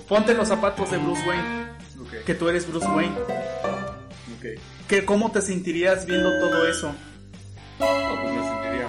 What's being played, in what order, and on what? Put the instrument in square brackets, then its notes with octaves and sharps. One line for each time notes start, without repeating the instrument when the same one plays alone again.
[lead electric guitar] A3
F2
D3
D#4
A#3
[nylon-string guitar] G3 D4 [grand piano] F5 C6
[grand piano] B3
[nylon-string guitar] C5 E5 F#5
[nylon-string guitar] G3 [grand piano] D5
[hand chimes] D#4 F4 C#5 [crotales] G6 F#7
[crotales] E6 F#6 G7
[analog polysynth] C#4 E5 B5 C7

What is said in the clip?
ponte los zapatos de Bruce Wayne, Ok, que tú eres Bruce Wayne. ok. que cómo te sentirías viendo todo eso. Oh, pues me sentiría